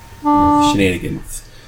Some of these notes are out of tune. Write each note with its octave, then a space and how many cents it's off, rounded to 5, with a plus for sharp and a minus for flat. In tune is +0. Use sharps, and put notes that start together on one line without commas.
D4 +0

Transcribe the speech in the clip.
you know, the shenanigans,